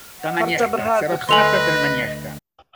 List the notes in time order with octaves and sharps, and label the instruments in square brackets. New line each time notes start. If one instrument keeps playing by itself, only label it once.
[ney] F#5
[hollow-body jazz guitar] D2 A4 G#5 [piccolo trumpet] B4 [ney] D#5 [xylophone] C6 F7 F#7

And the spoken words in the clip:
تمانيختا سبب خنقتة المنيختا